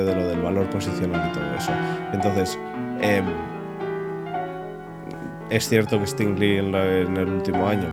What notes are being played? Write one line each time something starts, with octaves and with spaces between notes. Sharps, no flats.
F3 E4 E5
A#3
D3
F3
E3 F4 F5
E3
G5
E3 F#4 F#5
E3
A3 F#4 F#5
A3
B2
A3 F#5
G5
E3 G#4 G#5
G3
E3 G4 G5
E3
F5
C#4 F#4 F#5
G#3
E3
E3
A3
C#3
G#5
C#3 G4 G5
F3
D#3
D#3
G3
G3
A#2 F#5
G5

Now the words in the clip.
de lo del valor posicional y todo eso. Entonces, eh, es cierto que Stingley en, en el último año,